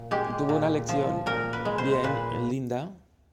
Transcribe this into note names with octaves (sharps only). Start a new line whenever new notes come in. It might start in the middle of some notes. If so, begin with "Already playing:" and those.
Already playing: A#2
G#3 G4
A#2
F3
A#2 A#4
B4
G#3
C5
A#2 B4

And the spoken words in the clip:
tuve una lección bien linda.